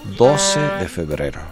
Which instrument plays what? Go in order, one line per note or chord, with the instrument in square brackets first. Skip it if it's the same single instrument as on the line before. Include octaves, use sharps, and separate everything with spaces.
[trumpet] G3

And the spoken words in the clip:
12 de febrero.